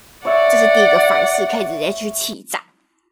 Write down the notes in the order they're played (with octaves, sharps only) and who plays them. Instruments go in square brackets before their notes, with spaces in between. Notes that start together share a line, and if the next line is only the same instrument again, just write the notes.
[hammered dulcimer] C#5 E5 [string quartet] D5 F#5